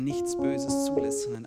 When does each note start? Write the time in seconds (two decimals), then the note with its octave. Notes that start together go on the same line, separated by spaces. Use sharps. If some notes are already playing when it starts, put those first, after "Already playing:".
0.10 F4
0.39 C#4
0.68 C#4
0.97 G#4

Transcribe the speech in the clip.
nichts Böses zulässt, sondern